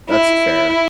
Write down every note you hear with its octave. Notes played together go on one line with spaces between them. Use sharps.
E4